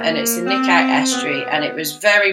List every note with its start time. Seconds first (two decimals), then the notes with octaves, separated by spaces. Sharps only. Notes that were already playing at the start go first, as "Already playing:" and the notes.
Already playing: F#2 C#3 F3 A#3
0.46 C4
1.12 B2 G#3 B3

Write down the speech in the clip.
and it's in Nekite Estuary, and it was very